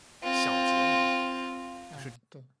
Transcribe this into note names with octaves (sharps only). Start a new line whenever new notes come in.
C4 F4